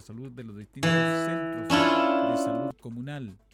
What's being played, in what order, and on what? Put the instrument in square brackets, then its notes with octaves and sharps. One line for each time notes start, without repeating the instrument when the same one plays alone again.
[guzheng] E3
C#4 D4 E4 F4